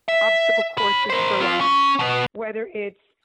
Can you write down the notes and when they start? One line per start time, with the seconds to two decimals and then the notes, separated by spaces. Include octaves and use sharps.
0.08 E5
0.78 C#5 B5
1.10 A#4 C5
1.40 C4 F4
1.61 C#4
1.99 B2 B3